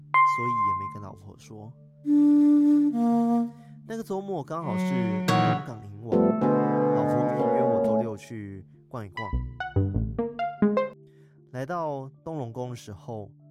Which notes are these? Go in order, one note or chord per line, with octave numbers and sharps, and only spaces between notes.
C6
D4
A#3
F#3
A#2 D#3 E3 C#5 F#5
F3 G3 A3 B3 A4
B2 D3 B3 G#4 C5
A#3 C#4
A3
B5
B1
F#5
G2
A1
A#3
F5
G#3
C5